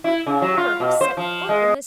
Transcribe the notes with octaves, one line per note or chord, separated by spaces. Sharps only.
E4
C#3
F#3
F4
B2
C5
F3
G#3